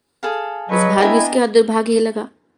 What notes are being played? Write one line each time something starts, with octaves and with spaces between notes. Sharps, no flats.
G#4 A4 F5
C#3 F#3 B4 C#5 D#5
B3 D4 E4 G5 G#5 A#5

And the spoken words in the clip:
इस बार भी उसके हाथ दुर्भाग्य लगा।